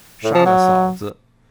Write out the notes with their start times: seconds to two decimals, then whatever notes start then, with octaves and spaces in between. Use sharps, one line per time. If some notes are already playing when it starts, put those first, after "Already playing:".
0.24 A2
0.35 F3
0.46 F#3